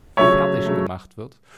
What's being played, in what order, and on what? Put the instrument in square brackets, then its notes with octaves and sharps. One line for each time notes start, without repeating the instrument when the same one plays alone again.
[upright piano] C#3 F#3 A3 [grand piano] C#5 E5
[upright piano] C#3 F#3 A3